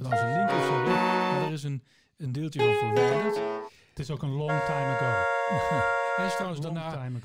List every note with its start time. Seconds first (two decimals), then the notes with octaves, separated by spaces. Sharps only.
0.11 A#4 F5 F6 A#6
0.48 C#3 D#4 F#4 A#4 B4
0.87 F#3 A#3 D#4 A5
2.59 G#4
2.96 B3
3.11 A3
3.36 A2
4.48 A#4 C#5 F5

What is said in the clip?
nou zijn linker of zijn rechter. Maar er is een, een deeltje van verwijderd. Het is ook een long time ago. Hij is trouwens daarna